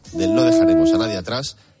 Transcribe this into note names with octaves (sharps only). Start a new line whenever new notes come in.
E4